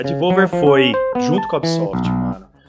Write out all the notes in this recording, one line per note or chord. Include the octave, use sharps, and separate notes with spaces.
C#3
F#3
F3
C#4
C5
B3
A5
E3
B1
B1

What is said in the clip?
A Devolver foi, junto com a Ubisoft, mano.